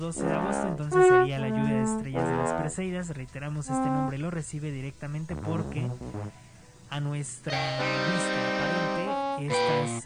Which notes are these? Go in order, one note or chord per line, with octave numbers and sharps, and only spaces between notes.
C#2
F#4
A3
E2
C4
D2
G#2
C#2
B2
B1
G#2
D#5 G5
G3 C4 D#4
C#4
A#2 B4 G5